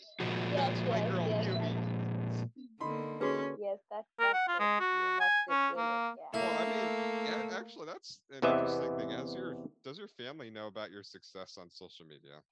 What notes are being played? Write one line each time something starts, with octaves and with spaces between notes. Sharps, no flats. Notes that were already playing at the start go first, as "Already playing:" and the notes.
A#2 F3 G#3 F#4
D3 A#3 D#4 B5 C6
C#4 F#4 G#4 B4
A#4
F#5
F4
G#3
F#4
G#5
C#4
A#3
A3 A#3 E4
E2 C3 E3 B3 D#5 E5